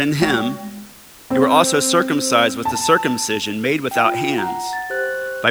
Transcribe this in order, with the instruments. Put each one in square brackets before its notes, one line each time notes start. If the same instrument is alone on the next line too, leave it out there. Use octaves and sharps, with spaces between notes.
[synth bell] G#3
[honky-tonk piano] C4
A5
[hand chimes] F4 G5
F#5 A#5
A6
G4 C5 F#6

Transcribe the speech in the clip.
in Him, you were also circumcised with the circumcision made without hands by